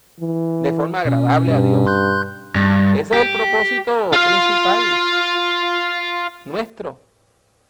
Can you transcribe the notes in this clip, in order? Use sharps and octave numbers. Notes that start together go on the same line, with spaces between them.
E3
B2 C#4
G2
C6 F#6 G6
G2
G4
F4 F5